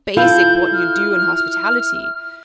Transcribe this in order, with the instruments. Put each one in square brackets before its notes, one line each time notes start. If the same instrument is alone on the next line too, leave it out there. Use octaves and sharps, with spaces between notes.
[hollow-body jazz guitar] E4 F4 A4 [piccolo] G6
[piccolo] F6